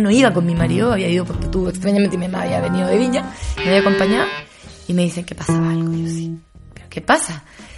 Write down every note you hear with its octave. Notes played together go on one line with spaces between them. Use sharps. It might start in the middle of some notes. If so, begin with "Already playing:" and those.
C#3
B2 F3
A#2
E1 E2
F#3
F3 A#3 C4
G#2 C#3 A3
D#1 A#1 C#3 B4 A#5 F6
F#3
B4
D3 G4
E3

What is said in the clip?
no iba con mi marido, había ido porque tú extrañamente mi mamá había venido de Viña, me había acompañado y me dicen que pasaba algo. Yo sí, ¿pero qué pasa?